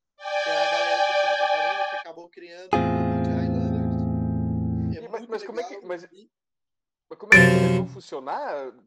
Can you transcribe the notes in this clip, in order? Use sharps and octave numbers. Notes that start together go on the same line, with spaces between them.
D5 G5 G#5
E2 A2 C4 F4 G#4
F#2 C3 F3 A6 D7